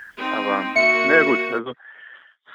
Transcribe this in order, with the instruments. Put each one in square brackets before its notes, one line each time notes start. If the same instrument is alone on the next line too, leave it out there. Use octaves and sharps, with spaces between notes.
[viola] C4 D#4
[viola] A#3 F#4 [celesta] E5 [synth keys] C#7